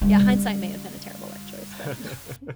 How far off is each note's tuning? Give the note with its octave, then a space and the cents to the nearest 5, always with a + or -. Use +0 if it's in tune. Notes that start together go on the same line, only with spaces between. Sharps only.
D3 -45 G3 +30